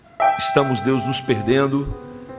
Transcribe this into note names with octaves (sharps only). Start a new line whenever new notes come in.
E5 G5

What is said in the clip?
estamos, Deus, nos perdendo